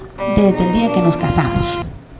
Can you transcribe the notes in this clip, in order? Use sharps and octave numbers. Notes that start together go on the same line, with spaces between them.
B2 G3
D#4
D4
F4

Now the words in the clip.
desde el día que nos casamos.